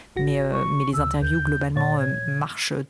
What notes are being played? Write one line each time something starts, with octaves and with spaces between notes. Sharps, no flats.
G#1 F#4 A#6
C#6
D2 C#3 E6
D#2 G6
A#2 C#5 A6
G#6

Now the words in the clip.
mais, euh, mais les interviews globalement euh, marchent